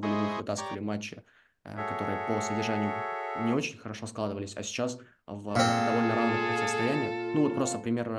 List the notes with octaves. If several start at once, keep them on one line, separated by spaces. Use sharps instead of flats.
G#3 E4 G#4 C5 D#5 C#6
G4 C#5 D5 A#5
F#4 G#4 A4 C#5 E5
A#2 C4 F4 G#4 A4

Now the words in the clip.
волевых вытаскивали матчи, э, которые по содержанию не очень хорошо складывались, а сейчас в довольно равных противостояниях. Ну вот просто пример